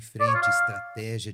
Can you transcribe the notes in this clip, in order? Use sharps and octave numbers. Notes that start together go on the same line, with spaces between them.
D5
C#5
F4
F5